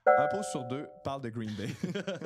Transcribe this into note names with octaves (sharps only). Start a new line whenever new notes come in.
C5 D5 F#5 E6